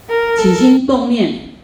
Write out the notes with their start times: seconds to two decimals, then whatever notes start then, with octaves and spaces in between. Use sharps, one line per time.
0.09 A#4
0.38 A4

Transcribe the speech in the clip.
起心动念。